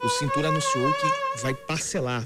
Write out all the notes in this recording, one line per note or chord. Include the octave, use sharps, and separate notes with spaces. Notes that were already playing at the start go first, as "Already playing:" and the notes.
Already playing: B4
C#5